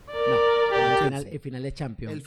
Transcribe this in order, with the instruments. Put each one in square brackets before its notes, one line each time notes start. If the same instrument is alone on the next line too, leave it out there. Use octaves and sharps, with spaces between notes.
[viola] A#4 D5
[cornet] G4